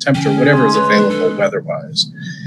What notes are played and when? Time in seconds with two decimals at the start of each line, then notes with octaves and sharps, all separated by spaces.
0.15 D3 F3 C#4 G5
0.36 G#4
0.53 G#3
0.74 B4 C#5
0.96 D4
1.09 D4 A4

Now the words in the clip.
temperature, whatever is available weather wise